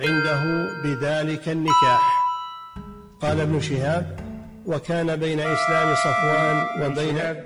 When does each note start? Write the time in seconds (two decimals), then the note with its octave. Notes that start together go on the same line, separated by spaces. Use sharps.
0.04 A#4 G6
1.68 B5 E6
2.76 G#3
3.27 F#2 D#3
4.18 A3
5.45 E5 F5 D6